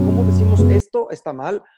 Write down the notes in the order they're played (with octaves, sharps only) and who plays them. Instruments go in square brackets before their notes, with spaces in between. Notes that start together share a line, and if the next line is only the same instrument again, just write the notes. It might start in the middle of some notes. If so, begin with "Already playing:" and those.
Already playing: [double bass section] F#2 [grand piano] B2 F#3 C#4
[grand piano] C#3 G#3 B3